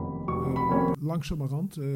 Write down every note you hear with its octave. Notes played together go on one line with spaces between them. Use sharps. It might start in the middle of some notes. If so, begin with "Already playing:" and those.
Already playing: F1 F2 D#3 A#3 C#4 B5
F1 C#6
B5
F2 D#3 A#3 C#4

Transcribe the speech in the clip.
um, langzamerhand